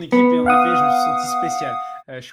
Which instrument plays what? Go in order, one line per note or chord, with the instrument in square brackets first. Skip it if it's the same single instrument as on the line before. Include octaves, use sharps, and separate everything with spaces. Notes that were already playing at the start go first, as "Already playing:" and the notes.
[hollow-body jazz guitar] B3
[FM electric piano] F5 F#5 D#6